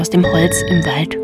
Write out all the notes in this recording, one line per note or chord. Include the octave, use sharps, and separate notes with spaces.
A1 G2 C#3 C#5 A#6